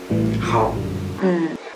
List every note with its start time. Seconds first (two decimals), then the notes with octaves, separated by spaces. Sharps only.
0.10 A1 A2 E3 G3
0.43 A#1 A2 F3
0.76 F#2 D3 G3